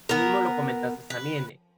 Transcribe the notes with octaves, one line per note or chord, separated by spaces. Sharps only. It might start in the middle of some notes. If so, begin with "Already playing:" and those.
B3 A#4
B4